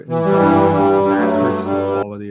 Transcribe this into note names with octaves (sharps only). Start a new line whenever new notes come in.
E3
G3
G2
G2 G3
G2
F#3 A3
G2
G2 G3